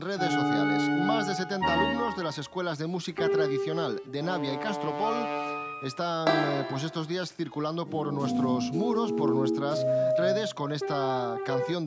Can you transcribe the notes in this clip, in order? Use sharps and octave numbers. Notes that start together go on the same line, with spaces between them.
D3 G#4 F#5
D#2 C#4 A#5
G4
D3
D#6
E4 F4 G4
G1 D#3
A1 B3 F5
A#3 E4 G#4
C3 D#5
G4
G4
B4